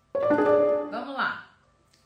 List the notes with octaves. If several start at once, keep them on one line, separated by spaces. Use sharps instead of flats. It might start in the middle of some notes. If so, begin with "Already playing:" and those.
C#5
D5
D4
G#4
D5